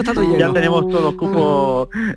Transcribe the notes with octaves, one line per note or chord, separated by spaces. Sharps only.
E3
F#3
F#3
F#3
G3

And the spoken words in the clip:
Está todo lleno. ya tenemos todos los cupos